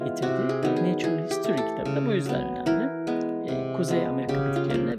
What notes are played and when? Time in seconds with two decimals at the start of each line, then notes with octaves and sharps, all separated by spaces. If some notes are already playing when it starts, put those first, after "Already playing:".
Already playing: E3 G#3 B3 F4
0.22 C3 F#4
0.49 G#4
0.63 D#3 F#3 B3
0.76 G#4
1.04 E3 G#4
1.31 G4
1.44 A3
1.57 A4
1.85 C#3
2.26 F#3 B3
2.66 E3 A#4
3.07 G#3 B3
3.48 C3
3.88 F3 G#3 B3
4.29 C#3 G4
4.56 F4
4.70 F3 A#3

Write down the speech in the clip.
getirdi. Natural History kitabı da bu yüzden önemli. E, Kuzey Amerika bitkilerine